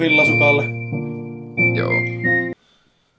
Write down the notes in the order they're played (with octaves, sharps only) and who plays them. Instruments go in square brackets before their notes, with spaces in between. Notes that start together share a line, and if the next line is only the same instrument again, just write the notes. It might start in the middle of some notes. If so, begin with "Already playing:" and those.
Already playing: [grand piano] C3 G3 C4 F4
[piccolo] D7
[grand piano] A#2 A#3 F4
D3 A#3 D4 F4
[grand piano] A#2 F3 C4 [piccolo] D7
[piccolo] C7
[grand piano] F3 C4 F4 [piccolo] A#6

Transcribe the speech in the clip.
villasukalle. Joo.